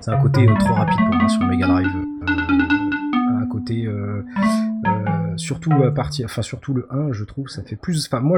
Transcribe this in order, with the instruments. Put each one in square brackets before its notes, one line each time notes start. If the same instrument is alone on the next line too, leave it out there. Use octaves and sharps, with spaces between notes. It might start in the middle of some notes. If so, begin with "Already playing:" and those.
[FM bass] C#3
A2
A3
G3
F#3
E3
F#3
A3
B3
A3
B3
C#4
D4
D4
D4
C#4
D4
D4
D4
B3
G3
A3
F#3
E3
D3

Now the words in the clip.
C'est un côté trop rapide pour moi sur Mega Drive. Euh, un côté euh, euh, surtout à partir enfin surtout le 1 je trouve ça fait plus enfin moi